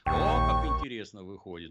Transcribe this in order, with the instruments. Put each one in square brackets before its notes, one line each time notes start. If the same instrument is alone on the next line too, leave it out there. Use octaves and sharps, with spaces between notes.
[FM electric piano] A#1 G5 [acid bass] D#2 [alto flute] C#6